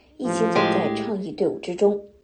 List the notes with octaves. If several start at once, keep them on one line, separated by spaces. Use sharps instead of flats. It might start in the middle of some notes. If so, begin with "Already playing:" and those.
A1 F3
A2 G#3 G4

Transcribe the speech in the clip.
一起走在倡议队伍之中。